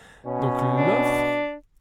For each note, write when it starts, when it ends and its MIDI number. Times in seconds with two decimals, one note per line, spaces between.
0.26 1.43 47
0.26 1.14 61
0.76 1.55 62